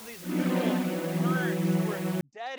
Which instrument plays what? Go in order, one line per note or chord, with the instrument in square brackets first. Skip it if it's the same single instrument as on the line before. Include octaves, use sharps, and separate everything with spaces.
[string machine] F3 F#3 B3 C4 D4 D#4
E3 F#3